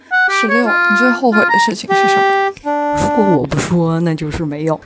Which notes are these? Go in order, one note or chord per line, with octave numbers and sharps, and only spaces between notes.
F#5
G4
C#5
F4
F4
A#5
G4
D4